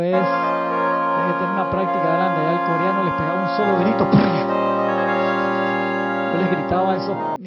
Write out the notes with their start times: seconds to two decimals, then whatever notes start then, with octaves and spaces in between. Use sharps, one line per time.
0.12 F3 A#3 C#4 F4 C#5 F5
0.32 F5
0.42 C5 D#5
0.70 A#4 C#5
0.92 D#5
1.00 A#4 C#5
1.87 C#5 F5
3.61 A#2 G3 C#4
4.49 C5 D#5
4.78 D#5
4.87 C#5
4.96 C5 D#5
5.07 C#5 F5
7.10 C3 D#3 G#3 D#4 F5
7.19 D#5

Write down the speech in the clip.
es tiene que tener una práctica grande. Ya el coreano les pegaba un solo grito. Yo les gritaba a esos